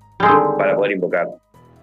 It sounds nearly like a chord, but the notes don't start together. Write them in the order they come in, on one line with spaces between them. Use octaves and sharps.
G3 G#3 C4 D#3 D3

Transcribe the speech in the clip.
para poder invocar.